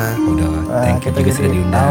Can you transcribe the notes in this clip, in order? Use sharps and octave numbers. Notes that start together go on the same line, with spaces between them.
D#4